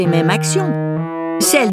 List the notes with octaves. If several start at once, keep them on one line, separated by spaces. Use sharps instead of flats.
D#3
E3
F#3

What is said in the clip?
et même action, celle